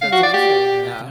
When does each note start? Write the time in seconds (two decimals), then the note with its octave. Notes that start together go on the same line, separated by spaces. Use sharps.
0.02 F5
0.12 F#4
0.23 D5
0.34 G4